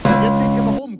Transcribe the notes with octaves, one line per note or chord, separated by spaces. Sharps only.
C#2